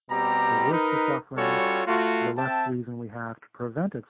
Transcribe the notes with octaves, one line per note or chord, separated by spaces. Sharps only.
B2 G3 C4 G4 A#5
D#4 A#4 B4
G3 C#4 F4 F#4 A4 C#5
A3 F4 F#4
C4 E5 G5 A5